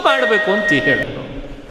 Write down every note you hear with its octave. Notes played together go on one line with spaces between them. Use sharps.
D#5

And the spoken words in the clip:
ಮಾಡಬೇಕು ಅಂತ ಹೇಳು.